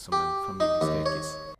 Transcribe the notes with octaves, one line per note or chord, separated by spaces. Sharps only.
G4
D#4
D#2
C#5